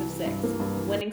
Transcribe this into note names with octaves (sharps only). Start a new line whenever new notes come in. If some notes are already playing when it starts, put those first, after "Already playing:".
Already playing: C2
E3
G2
A#3
G2
E3